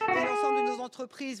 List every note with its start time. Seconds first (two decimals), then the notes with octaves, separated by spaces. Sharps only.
0.01 A4
0.08 F#4
0.16 E4
0.23 G#4